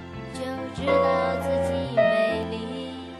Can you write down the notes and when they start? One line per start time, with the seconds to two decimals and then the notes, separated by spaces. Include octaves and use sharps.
0.87 E4 B4 C#5 F5
1.41 C#4
1.97 D#5 E5